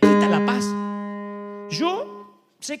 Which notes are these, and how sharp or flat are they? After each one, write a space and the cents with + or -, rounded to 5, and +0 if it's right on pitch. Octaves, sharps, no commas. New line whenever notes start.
G#3 -30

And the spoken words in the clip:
quita la paz. Yo sé